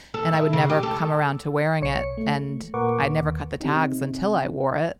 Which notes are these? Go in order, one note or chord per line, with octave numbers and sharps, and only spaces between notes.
A4
E4
C#3
G4
A4
B1 C#5 C#7
A3
A#2 A#4 B4 F#5 C#6 D6
D#2
C3 D#4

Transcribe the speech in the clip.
and I would never come around to wearing it. And I never cut the tags until I wore it.